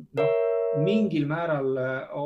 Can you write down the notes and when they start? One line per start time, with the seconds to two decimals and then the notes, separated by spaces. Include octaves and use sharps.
0.17 A#4 C#5 E5